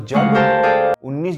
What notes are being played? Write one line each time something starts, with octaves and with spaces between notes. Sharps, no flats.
D2 C#3 G#3 F5 F#5
G4 A#4 C5 A5
G#4 A4 D5 F5 G5